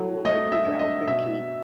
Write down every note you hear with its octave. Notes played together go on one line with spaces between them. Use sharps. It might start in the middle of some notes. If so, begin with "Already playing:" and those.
Already playing: F#3
A3 D#5
E5
D4
D#5
B2 E5